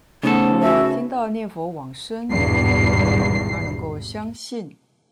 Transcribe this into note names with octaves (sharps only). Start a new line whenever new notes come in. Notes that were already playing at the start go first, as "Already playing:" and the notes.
C#3 A3 B3 D#4 A4 C5
F#4 B4 E5 G#5
G#1 E2 G2 B2 C7